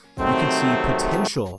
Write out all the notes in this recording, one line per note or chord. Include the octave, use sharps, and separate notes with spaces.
C3 D#3 F#3 A3 C4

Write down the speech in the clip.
you can see potential